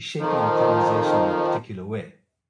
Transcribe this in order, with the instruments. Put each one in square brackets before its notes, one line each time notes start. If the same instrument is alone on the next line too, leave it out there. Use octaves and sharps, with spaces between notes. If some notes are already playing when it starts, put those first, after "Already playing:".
[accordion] F2 D#3 F3